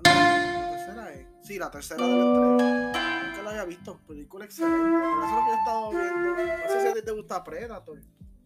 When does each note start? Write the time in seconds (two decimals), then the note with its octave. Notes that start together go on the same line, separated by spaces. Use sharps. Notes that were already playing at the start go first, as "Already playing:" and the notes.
0.05 F4
1.98 B3 D5
2.59 G#5
2.94 E4 F4 G5
4.59 E4
5.02 C6
5.22 A5
5.91 F4
6.36 E5
6.67 G4